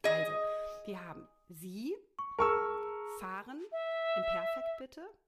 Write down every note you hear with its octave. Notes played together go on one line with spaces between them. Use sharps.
G#4 D#5
C#6
G#4 A#4 A5 C#6 E6
E5